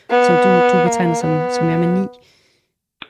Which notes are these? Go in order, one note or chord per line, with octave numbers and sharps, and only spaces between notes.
B3
A#3
B3